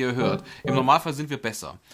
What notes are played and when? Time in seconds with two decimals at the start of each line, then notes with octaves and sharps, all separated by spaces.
0.20 D3 F#3 C4 G4
0.65 D3 F#3 C4 G4